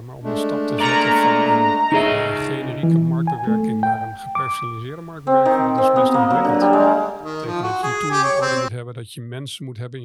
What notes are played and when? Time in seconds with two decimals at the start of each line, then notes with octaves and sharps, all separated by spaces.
0.23 G#3 A3 D4
0.80 A#3 D5 A#5
1.92 C#3 D#4 G#4 D#5 E5
2.83 E3
3.27 G#5
3.47 A3
3.83 G5
4.35 D6
5.27 C4
5.45 D#3
5.78 C4
5.96 B3
6.14 A#3
6.30 F#3
6.44 D3
6.61 G3
6.73 G#3
7.21 D#3
7.46 F3
7.63 F#4
7.83 G#4
8.11 G4
8.23 C#5
8.41 C4